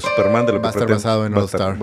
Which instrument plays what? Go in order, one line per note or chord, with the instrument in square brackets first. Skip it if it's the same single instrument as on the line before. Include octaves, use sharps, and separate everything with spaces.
[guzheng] C5 D5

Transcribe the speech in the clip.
Superman, de lo Va a que estar pretende- basado en va a All estar- Star.